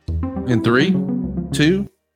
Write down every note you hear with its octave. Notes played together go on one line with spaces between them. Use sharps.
E2
C4
G3
E4
B2
F#3
C#3
B3
C#2
F3
C#3